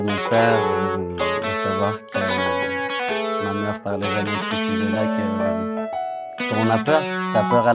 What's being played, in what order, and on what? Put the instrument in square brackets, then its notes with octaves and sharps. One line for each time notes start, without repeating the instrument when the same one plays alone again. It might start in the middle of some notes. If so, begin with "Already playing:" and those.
Already playing: [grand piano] G#4
[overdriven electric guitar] G#3
F#3
[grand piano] B4
[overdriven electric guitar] F#3 [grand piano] A4
[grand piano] G#4
A4
[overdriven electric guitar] G#3 [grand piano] C#5
[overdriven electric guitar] A3
[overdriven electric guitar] B3 [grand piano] C#5
[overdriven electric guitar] A3
[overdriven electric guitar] B3 [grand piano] B4
[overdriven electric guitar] C#4
[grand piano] B4
B4
[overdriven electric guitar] C#4
B3
[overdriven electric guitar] A3 [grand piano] G#4
[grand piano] G#4
[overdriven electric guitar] F#3 [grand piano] A4
[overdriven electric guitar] G#3
F#3
G#3
[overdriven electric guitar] A3 [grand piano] A4
[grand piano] C#5
D5
D5
E5
E5
F#5
[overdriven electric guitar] B3
B3
A3
F#3
[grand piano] G#5
B5